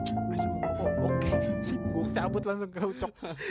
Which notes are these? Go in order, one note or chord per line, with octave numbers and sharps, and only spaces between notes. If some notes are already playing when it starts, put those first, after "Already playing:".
Already playing: A1 F5
A2
F5
F3
F5
A1
F1 E5
F2
D5
C3
C5
E3
A1 D5
G2
F3
A1
D2
C3